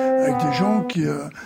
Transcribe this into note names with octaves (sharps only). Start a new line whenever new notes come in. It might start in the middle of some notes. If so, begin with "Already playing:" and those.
Already playing: C4
B3